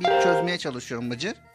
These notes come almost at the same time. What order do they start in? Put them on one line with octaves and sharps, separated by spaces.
F5 G4 A#4 C5